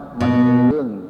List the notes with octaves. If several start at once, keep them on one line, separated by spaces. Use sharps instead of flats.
B2